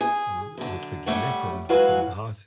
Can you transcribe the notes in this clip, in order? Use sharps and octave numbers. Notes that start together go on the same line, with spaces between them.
G#4
F#2 D3
G3 A3 C#5 F#5
E3 F#3 G#3 F#4 B4 F5